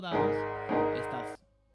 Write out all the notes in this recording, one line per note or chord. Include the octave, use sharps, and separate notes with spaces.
G#1 G#2 G#3 D#4 A#4
G#1 G#2 G#3 D#4 A#4